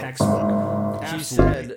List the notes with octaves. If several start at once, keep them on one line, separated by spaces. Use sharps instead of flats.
F#1 G#2
G1 F4